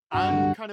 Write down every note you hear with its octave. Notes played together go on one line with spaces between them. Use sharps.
G2 F#4
D3 G3